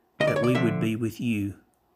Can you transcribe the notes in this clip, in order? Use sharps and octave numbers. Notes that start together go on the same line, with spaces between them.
D2 D#5
D5
C#5
D5
D3 F3 E5